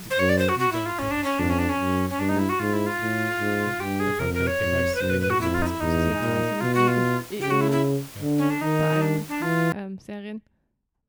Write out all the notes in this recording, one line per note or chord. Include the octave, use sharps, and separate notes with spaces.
C5
F#2 C#5
D5
C5
F#4
F#4
E4
F4
C#4
D4
C#4
F2 D4
C#4
D4
C#4
F#2
C#4
G2 D4
D#4
E4
F#4
G#2 F4
E4
F4
A2
G#2
G2 G4
G#4
F2 A#4
A#4
C#5
F2
B4
F#2 C5
B4
B4
F#4
F2 E4
F4
D#4
E4
E2 D#4
A#2
B2 F4
F#4
F4
C#3 G4
F#4
E4
E4
D3
C#4
D4
D#3 D#4
D4
D4
E3 F4